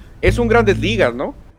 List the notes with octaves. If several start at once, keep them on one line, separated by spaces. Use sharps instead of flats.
A1 A2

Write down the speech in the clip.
es un grandes ligas, ¿no?